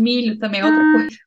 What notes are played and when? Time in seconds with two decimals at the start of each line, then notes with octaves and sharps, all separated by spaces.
0.64 D#4